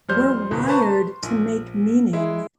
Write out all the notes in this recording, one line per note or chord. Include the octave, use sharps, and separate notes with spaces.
F2 G3 C5 C6 F6 G6
D1 B2
B4 C5 A5 A#5 C#6
C6
A#1
G#3 E4